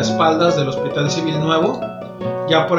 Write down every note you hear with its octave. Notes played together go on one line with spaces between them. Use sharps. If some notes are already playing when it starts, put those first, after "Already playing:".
Already playing: A2 F#3
F#4
C#5
B4
D5
B2 F#3 D5
D5
E5
E5
D5
B2 F#3 C#5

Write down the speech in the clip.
espaldas del Hospital Civil Nuevo. Ya por